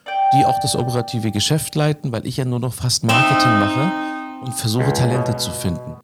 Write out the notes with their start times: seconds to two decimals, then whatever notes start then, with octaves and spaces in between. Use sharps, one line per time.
0.06 D5 G5
3.09 C4 D#4 E5
4.79 C#2
5.14 B2